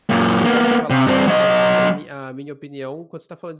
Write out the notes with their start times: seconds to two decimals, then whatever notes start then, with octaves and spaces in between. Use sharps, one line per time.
0.10 F#2 A#2
0.44 A#3 B3
0.90 C3
1.07 G2 C4
1.27 F#3 D#5